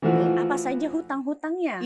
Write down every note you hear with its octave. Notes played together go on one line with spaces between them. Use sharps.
E3 F3 A3 F4 F#4